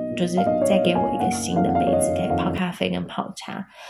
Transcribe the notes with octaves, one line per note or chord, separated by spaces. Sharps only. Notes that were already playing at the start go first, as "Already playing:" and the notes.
Already playing: B1 D#5
A#2
F5
B1 D#5
C#5
D#5
A#2
G#5
F#1 F#5
F2 D#3 F5
F#5
F5
C#5
F#1 D#5
F2 D#3 F5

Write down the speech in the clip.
就是再给我一个新的杯子，可以泡咖啡跟泡茶，